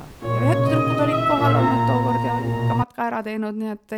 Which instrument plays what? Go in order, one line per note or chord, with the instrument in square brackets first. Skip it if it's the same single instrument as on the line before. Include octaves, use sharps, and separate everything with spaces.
[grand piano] A#2 [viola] C#5
[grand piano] B2
C#3
[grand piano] D#3 [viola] D#5
[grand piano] E3
[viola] E5
[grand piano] A#2
[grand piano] A#2 [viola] A#5
[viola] A#5
[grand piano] A#2
[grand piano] B2 [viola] A#5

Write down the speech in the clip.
ja ühed tüdrukud olid kohal olnud tookord ja olid ka matka ära teinud, nii et